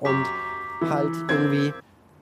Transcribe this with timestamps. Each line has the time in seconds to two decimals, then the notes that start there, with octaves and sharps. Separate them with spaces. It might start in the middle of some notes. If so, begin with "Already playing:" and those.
0.05 F#2 G4 A#5 D6 B6
0.81 E3 E6
1.29 A#3 C4 G#6